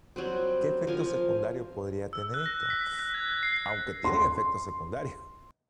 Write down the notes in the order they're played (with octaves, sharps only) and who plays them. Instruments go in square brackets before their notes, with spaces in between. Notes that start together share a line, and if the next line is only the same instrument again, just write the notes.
[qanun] F#3 G3 C4
F3 A#4 F5 G#5
[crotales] E6
F#6
A#6
B6
F#6
G#6
C7
[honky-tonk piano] C6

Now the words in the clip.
¿qué efecto secundario podría tener esto? Aunque tienen efectos secundarios.